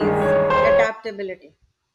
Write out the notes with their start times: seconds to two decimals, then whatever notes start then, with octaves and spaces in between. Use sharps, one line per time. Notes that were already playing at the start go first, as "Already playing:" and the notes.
Already playing: A1 G2 D#3 G#3
0.21 C#5
0.50 C5
0.63 C#5